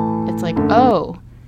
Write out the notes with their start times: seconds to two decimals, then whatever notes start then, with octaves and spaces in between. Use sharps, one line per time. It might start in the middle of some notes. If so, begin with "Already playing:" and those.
Already playing: A2 E3 A3 A5
0.56 F#2 D3 A3